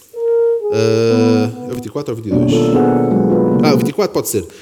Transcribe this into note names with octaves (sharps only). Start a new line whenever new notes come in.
A#4
G#4
B3
B3
B2 G3 A#3 D4 G4 C#5
D#3 D4 F4 A4 A#4
B3 D4 G#4 A#4 C5 F#5
F#3 G#3 F#4 A4
F4 A#4 B4
C#3 A#3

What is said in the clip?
Uh, é o 24 ou o 22? Ah, o 24 pode ser.